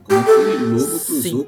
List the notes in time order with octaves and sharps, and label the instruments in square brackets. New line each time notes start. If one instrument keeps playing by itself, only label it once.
[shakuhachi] G4
A4